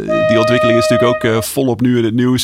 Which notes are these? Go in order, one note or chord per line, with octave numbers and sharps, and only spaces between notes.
D#5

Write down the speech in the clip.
die ontwikkeling is natuurlijk ook volop nu in het nieuws.